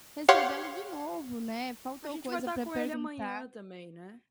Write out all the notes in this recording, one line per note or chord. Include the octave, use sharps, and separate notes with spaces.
G4 C#5 F5 F#5 C6